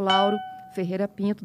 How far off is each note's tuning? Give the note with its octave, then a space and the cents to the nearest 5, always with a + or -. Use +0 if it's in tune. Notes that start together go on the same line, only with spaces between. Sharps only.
F#5 +25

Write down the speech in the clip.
Lauro Ferreira Pinto.